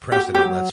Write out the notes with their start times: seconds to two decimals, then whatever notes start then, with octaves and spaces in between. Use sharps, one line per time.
0.11 F#4 G4
0.28 F#4
0.35 G4
0.44 F#3